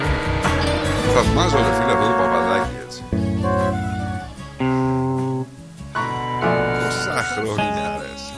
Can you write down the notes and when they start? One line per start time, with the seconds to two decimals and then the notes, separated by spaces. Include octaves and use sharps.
0.01 D4 D#4 A#4 B4
1.52 A#3 F#4 C#5
3.13 F#2 A2
3.43 F#4 C5 C#5
3.73 F#5
4.60 C3
5.95 B2 D3 A#5 B5 C#6 F#6
6.41 A#1 A3 D5 E5 F#5 G#5 C6 F6
7.58 G#3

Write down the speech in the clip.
Θαυμάζω ρε φίλε αυτό το παπαδάκι έτσι. Πόσα χρόνια ρε. εσύ.